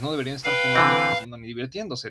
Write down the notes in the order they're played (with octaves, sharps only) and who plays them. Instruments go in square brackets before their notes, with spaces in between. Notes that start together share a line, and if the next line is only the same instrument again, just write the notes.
[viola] B4 G5 [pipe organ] F5
[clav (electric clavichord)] D3 E3 C4